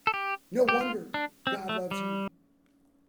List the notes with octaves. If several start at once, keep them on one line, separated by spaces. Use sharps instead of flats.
A4
G4
G4
F4
D4
C4
A3
G3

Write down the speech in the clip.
No wonder God loves you.